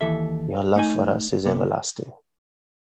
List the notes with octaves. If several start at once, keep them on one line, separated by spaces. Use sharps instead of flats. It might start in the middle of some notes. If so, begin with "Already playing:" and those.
D#2 E3 A4 E5
A3 D#4 G#5
C3 A#3 B3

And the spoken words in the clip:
your love for us is everlasting.